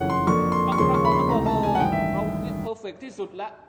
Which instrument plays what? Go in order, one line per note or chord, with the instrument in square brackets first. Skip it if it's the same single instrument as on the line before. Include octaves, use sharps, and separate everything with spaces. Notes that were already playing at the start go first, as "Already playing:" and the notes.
Already playing: [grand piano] F#1 F2 C#3 E3 C#5 F#5
C6
F2 D3 F3 A#3 D4 C#6
C6
C#6
D#2 C#3 F3 G#3 C#4 C6
C#6
B5
C6
C#2 C3 E3 A3 A#5
A5
G#5
F#5
A1 G2 D#3 G5
E5